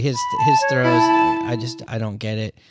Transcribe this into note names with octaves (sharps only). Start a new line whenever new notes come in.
B5
A5
C#5
E4 A5
A5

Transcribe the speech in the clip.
His his throws, I just I don't get it.